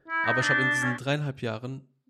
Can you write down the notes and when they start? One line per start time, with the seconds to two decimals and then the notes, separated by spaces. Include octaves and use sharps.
0.08 E4
0.25 D#4
0.41 D4
0.75 D4
0.83 C#4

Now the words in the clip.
Aber ich habe in diesen dreieinhalb Jahren